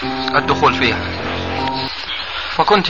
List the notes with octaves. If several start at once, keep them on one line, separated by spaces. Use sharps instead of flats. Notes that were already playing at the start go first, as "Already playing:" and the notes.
C3 G5
F2
F1
F1
G5
C3 A#5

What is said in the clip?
الدخول فيها. فكنت